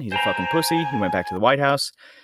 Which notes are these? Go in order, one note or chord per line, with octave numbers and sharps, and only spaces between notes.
C5 G5 G#5 A#5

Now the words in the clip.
He's a fucking pussy. He went back to the White House.